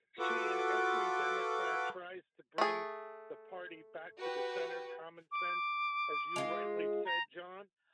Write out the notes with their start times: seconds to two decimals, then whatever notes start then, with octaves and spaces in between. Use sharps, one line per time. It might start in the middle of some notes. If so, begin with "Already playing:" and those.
0.19 F4 F#4 A4 B4 D6
2.58 A3 G#4
4.19 F#4 G4 B4
5.32 D6
6.36 G#3 F4
7.06 A#5